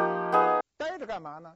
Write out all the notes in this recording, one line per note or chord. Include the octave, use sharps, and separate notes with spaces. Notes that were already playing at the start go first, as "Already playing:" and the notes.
Already playing: F3 A#3 D#4 G4
B3 D#4 G#4